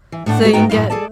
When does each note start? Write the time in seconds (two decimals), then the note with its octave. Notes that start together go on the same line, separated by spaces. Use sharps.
0.12 E3
0.26 A2 A3 D4 F#5
0.41 G#3 B3 D#4 F4 F#4 G#4
0.53 G#2 B3 D#4 F#4 G5 A#5
0.69 F#2 A2 A3 E4 F5
0.90 G#4 A4 D5 A5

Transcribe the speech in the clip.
所以应该